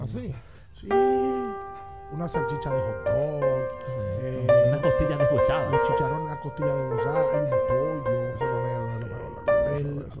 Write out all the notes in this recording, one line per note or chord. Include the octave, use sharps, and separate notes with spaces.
G4
A#4
C5
D5
C5
D5
C5
D5
C5
A#4
A#4
C5
A4
A#4
C5
D5
C5
C5
C5
A#4
D5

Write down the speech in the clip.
¿Ah, sí? Sí. Una salchicha de hot dog. Sí. eh, Unas los- costillas los- deshuesadas. Los chicharrones, una costilla deshuesada. Hay un pollo. Eso para mí es de lo mejor. la El- eso, eso.